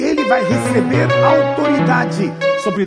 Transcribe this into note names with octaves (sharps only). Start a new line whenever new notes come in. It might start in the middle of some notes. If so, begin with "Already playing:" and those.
C5
A#2
B3
B2
C#5
C#4
D4
E3
C#5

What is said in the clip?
ele vai receber autoridade sobre